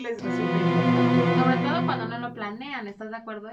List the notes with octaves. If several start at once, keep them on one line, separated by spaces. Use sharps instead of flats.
B2 E3 F3 B3 F4